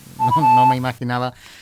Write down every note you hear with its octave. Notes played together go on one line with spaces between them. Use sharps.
A5
B5
A5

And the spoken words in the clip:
no, no me imaginaba